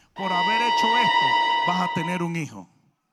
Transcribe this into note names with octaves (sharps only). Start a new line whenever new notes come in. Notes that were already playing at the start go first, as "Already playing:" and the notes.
A#5 B5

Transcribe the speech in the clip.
por haber hecho esto, vas a tener un hijo.